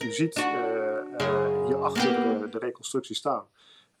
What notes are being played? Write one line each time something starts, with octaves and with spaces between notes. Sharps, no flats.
A#4
D4 F#4
F#2 C#3 G#4
A#3 B3 G4